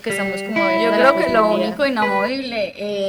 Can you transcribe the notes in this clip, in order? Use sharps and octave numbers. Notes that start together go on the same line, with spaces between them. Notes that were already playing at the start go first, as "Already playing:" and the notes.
G3
E4
B4